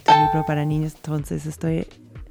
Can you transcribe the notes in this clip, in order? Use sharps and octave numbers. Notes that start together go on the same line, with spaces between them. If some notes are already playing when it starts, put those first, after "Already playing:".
A4 G5 A5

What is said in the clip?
tu libro para niños, entonces estoy